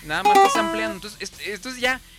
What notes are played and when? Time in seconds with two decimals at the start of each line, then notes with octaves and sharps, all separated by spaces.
0.25 G#4
0.35 G4
0.45 C#5
0.55 E4